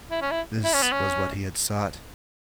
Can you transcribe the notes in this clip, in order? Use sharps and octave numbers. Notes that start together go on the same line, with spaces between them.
E4
C#4
E4
E4
C#4
B3
C#4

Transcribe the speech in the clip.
This was what he had sought.